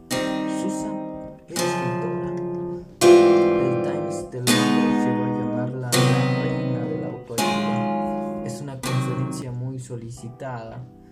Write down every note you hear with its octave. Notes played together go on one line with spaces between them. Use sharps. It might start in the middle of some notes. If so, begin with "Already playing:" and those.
D#3 G3 C4 D#4
F#2 C#3 F3
G#2 E3 G3 C4 F4
B2 G#3 B3 D#4
C3 D#3 F#3 B3 D#4
F#2 D#3 G#3 C#4 F4
C3 D#3 F#3